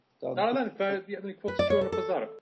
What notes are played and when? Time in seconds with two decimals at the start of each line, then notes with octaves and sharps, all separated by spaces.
1.48 B4
1.59 D5
1.70 C#5
1.81 A4
1.92 A4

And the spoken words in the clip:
да, да, да, това е нали, каквото се чува да. на пазара.